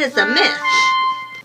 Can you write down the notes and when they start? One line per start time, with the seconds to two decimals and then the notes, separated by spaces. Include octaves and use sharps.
0.15 D4
0.64 C6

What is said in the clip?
is a myth